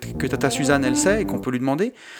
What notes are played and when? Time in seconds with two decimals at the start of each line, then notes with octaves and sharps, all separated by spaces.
0.02 A#1
0.14 D#2
0.29 B2
0.43 A#3
0.55 C4
0.71 F#1
0.85 D4
1.03 G#1
1.23 G2